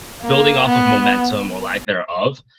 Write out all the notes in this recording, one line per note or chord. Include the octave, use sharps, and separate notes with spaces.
A#3
B3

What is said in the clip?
building off of momentum or lack thereof,